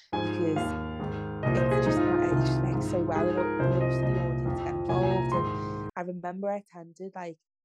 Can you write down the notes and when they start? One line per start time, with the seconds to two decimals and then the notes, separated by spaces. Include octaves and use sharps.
0.12 G#2 F3 G#5
0.56 D#2 D#3 F5
1.00 G#2 D#3
1.43 C2 A#2 F3 D#5
1.57 C5
1.71 G#4
1.86 G#2 F3 D#4
1.97 F4
2.08 F4
2.18 F4
2.30 C2 C3 D#3
2.73 G#2 F3
3.15 G#2 F3 G#4
3.37 A#4
3.59 C2 C3 F3 C5
3.81 D#5
4.02 C2 A#2 F3 D#5
4.46 F2 F3
4.88 C2 A#2 F3 G#5
5.03 G#5
5.11 A#5
5.32 G#2 D#3 C6